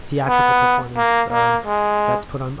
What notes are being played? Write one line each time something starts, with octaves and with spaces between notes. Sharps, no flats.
B3
A#3
A#3
G#3